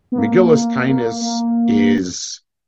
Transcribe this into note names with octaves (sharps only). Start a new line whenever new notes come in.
B3
A#3
A#3
A#3
A#3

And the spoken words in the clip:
Megillas Tainis is